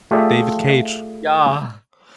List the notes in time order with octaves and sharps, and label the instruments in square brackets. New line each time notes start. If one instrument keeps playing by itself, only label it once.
[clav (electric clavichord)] A3 F4 G4 G#4 D5 E5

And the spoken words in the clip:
David Cage. Ja.